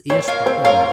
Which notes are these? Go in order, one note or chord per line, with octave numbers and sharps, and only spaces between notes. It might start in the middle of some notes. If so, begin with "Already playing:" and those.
C4 C#5
F4 A#4 F5
C4 C5
F4 A#4 C#5 F5